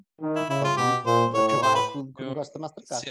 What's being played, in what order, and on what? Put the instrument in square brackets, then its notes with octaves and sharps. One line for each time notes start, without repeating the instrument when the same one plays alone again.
[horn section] D#3
[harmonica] E4
[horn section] C#3 [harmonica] E4
[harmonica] F4
[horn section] B2 [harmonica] G4
[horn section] A#2 [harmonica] C5
[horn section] A2 [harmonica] C#5
[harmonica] C#5
[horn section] A2 [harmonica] C5
[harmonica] B4